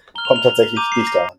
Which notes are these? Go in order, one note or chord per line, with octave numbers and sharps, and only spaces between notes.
A#5 F6 G7
F7
F7
A#5 D6 G6 D#7
C7
A#6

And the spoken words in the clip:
kommt tatsächlich dichter.